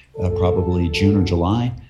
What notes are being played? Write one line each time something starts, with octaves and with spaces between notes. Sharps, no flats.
A#2 F3 A4
A#2 F#3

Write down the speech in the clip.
uh, probably June or July,